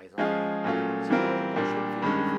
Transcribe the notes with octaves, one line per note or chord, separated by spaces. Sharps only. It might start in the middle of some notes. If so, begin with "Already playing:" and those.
F3 G#3 C#4 F4 G#4
A#2 F#3 A3 C#4 F4
E3 G3 C4 F4 A#4
A#2 G3 A#3 D4
G2 D#3 G#3 C#4